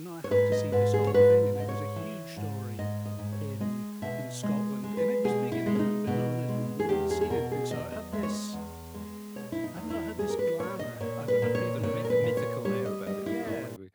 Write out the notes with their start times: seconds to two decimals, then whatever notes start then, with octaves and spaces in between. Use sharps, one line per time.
0.24 C#5
0.31 G#2 B4
0.52 D#5
0.72 G#2 B4
0.94 G#4
1.07 C#5
1.14 G#2 B4
1.55 G#2 D#5
1.69 C#5
1.96 E3
2.36 G#2
2.79 G#2 D#5
3.06 D#5
3.19 G#2
3.32 C#5
3.60 G#3 D#5
4.02 B2 E5
4.43 G#3 D#5
4.83 G#3
4.97 B4
5.24 B2 G#4
5.52 E4
5.66 G#3
5.75 C#4
5.79 D#4
6.07 B2
6.49 G#3
6.80 G#4
6.89 E2 G4
7.11 G#4
7.21 G#4
7.30 B2 A#4
7.52 G#4
7.71 E2 D#5
7.92 D#5
8.12 G#3 E5
8.23 C#5
8.33 D#5
8.53 E2
8.94 G#3
9.36 B2 C#5
9.52 E4
9.64 D#4
9.77 E2
9.90 E4
10.18 G3 G#4
10.30 A#4
10.39 B4
10.59 A#2 C#5
10.79 D#5
11.00 A#2 C#5
11.28 B4
11.42 A#2
11.55 C#5
11.83 A#2 C#5
12.05 A#4
12.10 B4
12.24 A#2
12.37 C#5
12.65 G3 C#5
12.86 D#5
13.06 G3 D#5
13.26 E4
13.47 A#2 E4